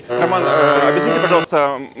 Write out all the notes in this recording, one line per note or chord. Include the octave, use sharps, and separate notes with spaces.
B2
C#3
D3
E3